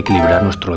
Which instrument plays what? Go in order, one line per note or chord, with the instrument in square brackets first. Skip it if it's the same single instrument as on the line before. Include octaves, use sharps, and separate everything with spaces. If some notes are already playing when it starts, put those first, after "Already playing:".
[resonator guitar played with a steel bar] A#5
G5
A4
E5
C5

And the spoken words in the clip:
equilibrar nuestro